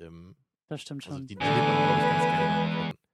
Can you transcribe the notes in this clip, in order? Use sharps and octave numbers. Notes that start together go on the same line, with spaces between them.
E2 D3 A3 B4 G#5
G#3